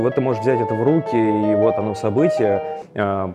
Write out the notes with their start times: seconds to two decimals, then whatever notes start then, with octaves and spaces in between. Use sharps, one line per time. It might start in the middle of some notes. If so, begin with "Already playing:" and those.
Already playing: C#5
0.12 E5
0.31 A4
0.50 A4
0.69 C#5
0.87 E5
1.06 A4
1.25 A4
1.43 D#5
1.62 G5
1.81 A#4
2.00 A#4
2.18 D#5
2.37 G5
2.56 A#4